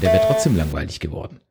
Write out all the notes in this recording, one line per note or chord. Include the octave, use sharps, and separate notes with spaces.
A3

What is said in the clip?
Der wäre trotzdem langweilig geworden.